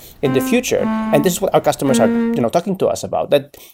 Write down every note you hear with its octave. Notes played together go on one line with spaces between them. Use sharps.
C4
A3
A#3